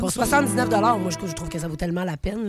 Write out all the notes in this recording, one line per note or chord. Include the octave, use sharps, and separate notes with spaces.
A2 E3 G3 E4
E4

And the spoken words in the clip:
Pour ça. 79 moi, je, je trouve que ça vaut tellement la peine.